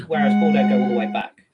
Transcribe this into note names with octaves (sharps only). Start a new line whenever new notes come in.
G#3 F#5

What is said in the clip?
Whereas bordeaux go all the way back.